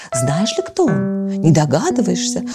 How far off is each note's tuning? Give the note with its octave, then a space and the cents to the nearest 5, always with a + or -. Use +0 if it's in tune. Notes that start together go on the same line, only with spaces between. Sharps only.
E5 +10
G3 -5
B3 -20